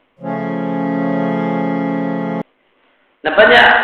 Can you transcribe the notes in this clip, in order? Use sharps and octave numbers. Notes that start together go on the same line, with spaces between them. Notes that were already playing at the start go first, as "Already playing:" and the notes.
C#3 F3 A3 C#4